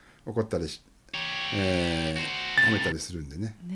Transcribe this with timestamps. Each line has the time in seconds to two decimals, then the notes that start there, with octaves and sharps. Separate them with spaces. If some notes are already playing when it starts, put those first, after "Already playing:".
1.14 G4 C#5
2.16 F#4 C5
2.58 A2 C3 A6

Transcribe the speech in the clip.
怒ったりし、えー、褒めたりするんでね。